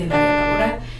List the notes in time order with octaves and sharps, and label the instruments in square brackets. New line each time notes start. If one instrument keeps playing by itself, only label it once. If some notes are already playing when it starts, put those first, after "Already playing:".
[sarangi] D4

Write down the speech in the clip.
el área laboral.